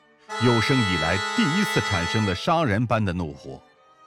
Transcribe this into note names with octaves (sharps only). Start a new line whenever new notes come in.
G#3 A4 E5